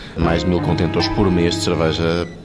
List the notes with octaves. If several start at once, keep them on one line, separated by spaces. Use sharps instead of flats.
C#2 D#4 F4 C5
G2 D3 D#4 E4 G#5
G5 A5 B5
E4
D#6 C#7
B6